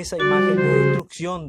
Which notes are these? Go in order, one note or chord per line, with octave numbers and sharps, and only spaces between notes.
F3 G3 F#4 D5
C#3 G#4 C5